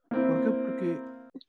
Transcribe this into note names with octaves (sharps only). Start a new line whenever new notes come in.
A#3 C4 E4